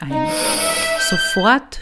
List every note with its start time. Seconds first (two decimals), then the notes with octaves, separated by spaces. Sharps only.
0.11 D#4
0.58 E5
0.99 G6